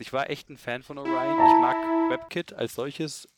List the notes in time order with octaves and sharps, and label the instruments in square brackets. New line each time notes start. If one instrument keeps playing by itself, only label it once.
[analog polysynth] E4
[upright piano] A5 A#5